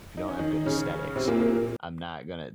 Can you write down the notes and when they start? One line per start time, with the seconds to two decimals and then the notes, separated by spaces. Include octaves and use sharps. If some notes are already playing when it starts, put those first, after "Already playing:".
0.17 D#4
0.28 C#4
0.39 D#3 D#4
0.66 C#3 C#4
1.16 C3 C4
1.28 A#2 A#3
1.40 A#2 A#3